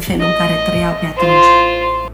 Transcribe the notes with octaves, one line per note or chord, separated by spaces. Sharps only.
D#5
F4 C5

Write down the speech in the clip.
felul în care trăiau pe atunci.